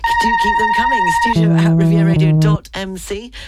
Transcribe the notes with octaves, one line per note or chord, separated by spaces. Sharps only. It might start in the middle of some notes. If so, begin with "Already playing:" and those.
A#5
E3
D#3